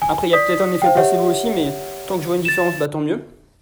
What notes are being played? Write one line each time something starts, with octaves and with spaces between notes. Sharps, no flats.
G#5
D5 D#6 B6
C5 F5 G5
G4 C#5 E5 F#5
A6 E7